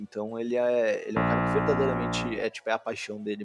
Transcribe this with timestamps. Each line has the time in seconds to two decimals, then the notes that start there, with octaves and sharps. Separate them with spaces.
1.16 A#1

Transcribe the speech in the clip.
Então ele é, ele é um cara que verdadeiramente é, tipo, é a paixão dele